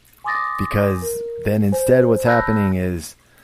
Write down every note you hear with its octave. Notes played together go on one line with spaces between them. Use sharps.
G#5 C6 D6 D#6 A6 A#6
A#4
C5 G#5
A5 B5 E6 F#6 G6 A#6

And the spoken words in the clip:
Because then instead what's happening is